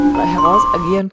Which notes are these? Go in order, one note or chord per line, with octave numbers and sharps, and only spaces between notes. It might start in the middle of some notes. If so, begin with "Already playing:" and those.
Already playing: D4 F4 C5
A#5
C6
D6
C6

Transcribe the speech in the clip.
heraus agieren